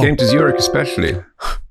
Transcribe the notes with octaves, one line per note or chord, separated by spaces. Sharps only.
C5
D5
F4
F#4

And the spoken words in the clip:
came to Zurich especially.